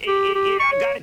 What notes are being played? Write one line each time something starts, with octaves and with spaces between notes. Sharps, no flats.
G4
G4
C#6
C#5